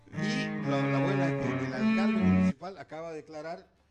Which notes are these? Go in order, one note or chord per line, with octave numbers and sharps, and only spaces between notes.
D#3 G#3
C#3
C3
A3
F#2 F#3